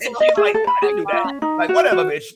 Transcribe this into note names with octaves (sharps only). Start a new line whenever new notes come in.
D#5
G#4
A4
B5
G#4
F4
C#4
D#4
F#4
F#4